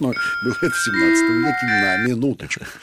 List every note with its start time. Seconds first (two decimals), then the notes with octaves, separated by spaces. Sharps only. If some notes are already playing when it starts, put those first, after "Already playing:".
0.13 F6 C#7
0.72 G6
0.94 E4 A#6 C7
1.43 F#5
1.68 G6 A6 D7